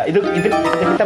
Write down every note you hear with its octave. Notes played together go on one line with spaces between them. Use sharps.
D#4 F4 G4
A6 D#7
E4 D#5 G5 D6
B4 A#5 D#6 E6
F3 F#3 D4 E4 F4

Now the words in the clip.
Itu itu kita, kita